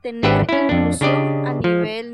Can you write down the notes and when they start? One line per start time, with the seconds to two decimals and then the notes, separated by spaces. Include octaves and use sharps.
0.23 G#1 D4 G4 B4 E5 F#5
0.49 C#4 E4
0.69 F2 D4
1.01 C#3 D4 G4 D5 D#5
1.64 F3